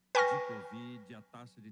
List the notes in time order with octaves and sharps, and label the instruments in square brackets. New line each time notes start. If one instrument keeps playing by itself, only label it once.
[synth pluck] B4 G5 G#5 C#6 F6 A#6